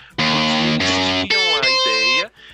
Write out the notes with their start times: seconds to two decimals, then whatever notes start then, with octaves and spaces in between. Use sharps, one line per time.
0.19 D#2
0.81 F#2
1.31 A4
1.64 C5